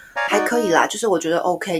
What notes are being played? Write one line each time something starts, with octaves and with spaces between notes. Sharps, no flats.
C#5 D5 F5 G#5 A#5
D#4 F#4 D5
D#4